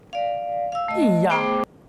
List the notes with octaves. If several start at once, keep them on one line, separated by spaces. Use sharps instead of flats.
D5 F5
F5 E6
A3 D#5
A3 B3 G#4 C5 G5 D6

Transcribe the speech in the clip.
一压